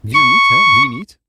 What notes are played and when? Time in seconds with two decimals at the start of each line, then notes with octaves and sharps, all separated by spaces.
0.14 C#6